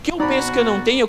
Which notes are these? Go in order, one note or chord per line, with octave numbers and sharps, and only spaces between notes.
B2 C4 D#4 F#4 D5 A#5 B5